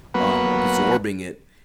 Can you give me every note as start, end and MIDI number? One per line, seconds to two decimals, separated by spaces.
0.14 0.97 54
0.14 0.97 58
0.14 0.97 59
0.14 0.97 71
0.14 0.97 78